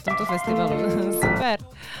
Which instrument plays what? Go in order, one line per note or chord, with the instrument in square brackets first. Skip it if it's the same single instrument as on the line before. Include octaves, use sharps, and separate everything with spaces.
[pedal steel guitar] E5 D6
F5 C6
[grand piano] A3
[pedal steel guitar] F4 A4 D#5
[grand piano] G#1 B6